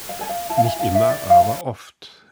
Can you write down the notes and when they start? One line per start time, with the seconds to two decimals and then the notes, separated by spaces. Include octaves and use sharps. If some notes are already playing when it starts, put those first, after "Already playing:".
0.09 F5
0.19 A4 G#5
0.29 F5
0.49 E4 A5
0.57 F5
0.65 G#5
0.79 A4 F5
0.95 E5
1.09 E4 D5
1.30 F5
1.40 A4 F5